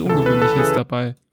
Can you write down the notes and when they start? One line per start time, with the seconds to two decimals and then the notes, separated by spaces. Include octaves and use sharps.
0.09 D2 C#3 E3 A4
0.26 B4
0.42 A4
0.58 C#3 E3 G#4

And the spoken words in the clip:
Ungewöhnliches dabei.